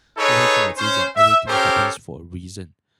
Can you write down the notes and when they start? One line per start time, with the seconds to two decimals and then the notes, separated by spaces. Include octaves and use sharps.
0.17 D#4 G#4 A4 B4 C#5
0.76 C#4 C5
1.15 E5
1.47 C#4 G4 A4 A#4 C5